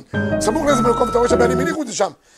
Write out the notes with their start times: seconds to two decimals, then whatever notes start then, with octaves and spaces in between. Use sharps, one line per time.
0.13 D#1 G2 G#3 G6
0.30 F1 D#3 D#5
0.69 C#2 A3 E6
0.85 G#1 A#4
1.12 G#1
1.30 E2 F#3 G3 E4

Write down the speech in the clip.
סמוך לאיזה מקום, ואתה רואה שהבעלים הניחו את זה שם.